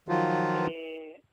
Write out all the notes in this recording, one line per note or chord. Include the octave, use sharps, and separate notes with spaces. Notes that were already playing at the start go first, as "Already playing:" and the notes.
D#3 F3 F#3 F4